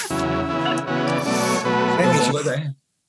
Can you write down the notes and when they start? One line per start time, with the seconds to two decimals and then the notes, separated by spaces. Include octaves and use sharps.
0.10 E2 C#3 F#3 E4
0.48 C#3 E3 B3
0.87 C#3 E3 B3 F#4
1.07 D5
1.26 B2 F#3 A3 D5
1.45 C#5
1.65 B2 F#3 A3 B4
2.03 B2 A3 A4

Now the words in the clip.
Trenger holder, ikke